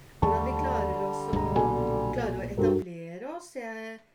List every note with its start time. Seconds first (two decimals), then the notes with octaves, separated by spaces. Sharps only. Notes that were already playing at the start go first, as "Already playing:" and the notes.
0.22 D#2 D3 G3 A3 A5 C#6
1.33 D1 C#2 G2 B2 A#5
1.56 B1 A#2 B3 F#4 A4 D5 G#5
2.58 G2 C4 F#4 A4 A#4